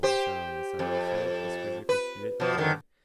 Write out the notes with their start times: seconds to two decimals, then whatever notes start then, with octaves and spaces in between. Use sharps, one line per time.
0.03 G4 C5
0.79 F2
1.89 B4
2.40 B2 F3
2.57 G#2 D3 D#3